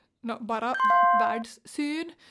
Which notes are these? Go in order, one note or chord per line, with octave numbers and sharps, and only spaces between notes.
G6
C6
G6
F5